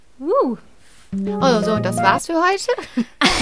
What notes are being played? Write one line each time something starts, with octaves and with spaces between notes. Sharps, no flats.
G3
G#4
F3
D#5
A#2
F5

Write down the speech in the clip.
Uh. Oh, so, und das war's für heute?